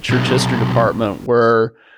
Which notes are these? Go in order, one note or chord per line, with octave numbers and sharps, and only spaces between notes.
B1 C3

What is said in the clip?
church history department where